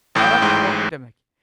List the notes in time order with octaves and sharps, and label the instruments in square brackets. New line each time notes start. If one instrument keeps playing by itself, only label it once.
[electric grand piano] A1 A2 [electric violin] G5
[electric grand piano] G#2